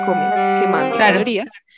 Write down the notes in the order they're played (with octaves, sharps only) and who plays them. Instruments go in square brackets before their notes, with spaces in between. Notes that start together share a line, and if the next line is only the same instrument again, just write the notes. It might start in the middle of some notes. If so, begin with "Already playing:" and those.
Already playing: [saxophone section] G3 [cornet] F#5
[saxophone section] G#3
G3
C4
A#3
B3